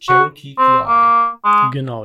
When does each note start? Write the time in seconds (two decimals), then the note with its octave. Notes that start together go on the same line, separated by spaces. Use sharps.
0.09 F#4
0.58 C4
0.87 A#3
1.44 G#3